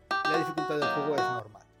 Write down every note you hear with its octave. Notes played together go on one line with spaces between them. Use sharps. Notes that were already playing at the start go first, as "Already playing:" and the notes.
G4
G4
F#4
F#4
D#3 F#3 A#3 G4
F#4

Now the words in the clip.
Y la dificultad del juego es normal.